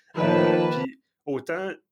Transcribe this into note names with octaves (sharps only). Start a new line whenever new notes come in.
D#3 F3 A#3 B4 A5